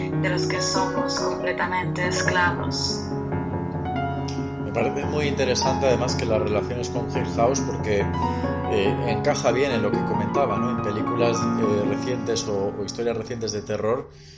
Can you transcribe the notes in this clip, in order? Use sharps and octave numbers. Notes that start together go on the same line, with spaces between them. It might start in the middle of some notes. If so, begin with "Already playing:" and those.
Already playing: F#2 D#3 C#4
D#3
F#3
D#3 C#5
C#4 B4
C#4 C#5
F#3 D#5
F#3 D#5
F#2
D#3
F#2
C#5
F2 D#5
C#3
C#3
G#3
C#3
F2
F2
F2
F#5
C#3 F5
C#3
C#3
C#3
G#3 F#5
F2
G#3
G#3
A#5
F2 G#5
C#3
F2
F#3
F#3
F#3
C#3
F2
C#3
C#3
F2
F2
B5
B3 A#5
C#3 C#5
F#3 F#5
C#3 G#5
G#3 F#5
C#4 G#4
C#4 G#4
A#2 A#4
F3 G#5
A#2 A#5
B5
F3 C#6
C#6
A#2 D#6
A#2 D#6
C#4
C#6
F3
C#6
D#6
A#2
C#4 C#6
C#4